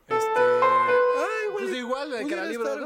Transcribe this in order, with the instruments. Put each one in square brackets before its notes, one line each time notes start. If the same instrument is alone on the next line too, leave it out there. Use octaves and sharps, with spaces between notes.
[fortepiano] A4
B4
C5
B4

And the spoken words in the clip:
Este. Ay, güey. Pues igual, de pudiera Caralibro, ¿no?